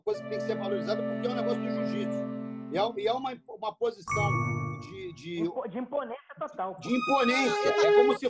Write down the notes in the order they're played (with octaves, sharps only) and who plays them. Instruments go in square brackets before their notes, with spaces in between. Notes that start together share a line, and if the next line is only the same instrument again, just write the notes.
[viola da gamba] C3 A3 [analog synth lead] D5
[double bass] G1 A#2 [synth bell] C#6 D6 C#7
[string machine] D#6
G#4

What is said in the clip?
coisa que tem que ser valorizada porque é um negócio do jiu-jitsu. E é, e é uma, uma posição de, de, De imponência total. de imponência. Não, tá- É como se